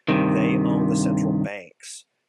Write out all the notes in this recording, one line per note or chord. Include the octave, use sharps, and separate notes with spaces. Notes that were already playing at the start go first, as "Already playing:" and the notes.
G2 C3 D#3